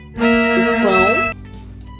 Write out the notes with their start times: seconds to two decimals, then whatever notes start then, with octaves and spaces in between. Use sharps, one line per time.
0.20 A#3 A#4 E5
0.91 E5 E6